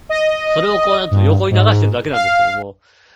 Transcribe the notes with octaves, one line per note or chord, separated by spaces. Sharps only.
D#5
G2
G#2
F5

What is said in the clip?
それをこうなんと横に流してるだけなんですけども。